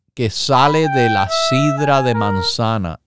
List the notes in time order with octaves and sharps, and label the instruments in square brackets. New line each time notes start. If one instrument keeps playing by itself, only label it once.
[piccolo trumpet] B5
G5
E5
G#5
A#4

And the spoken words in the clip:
que sale de la sidra de manzana,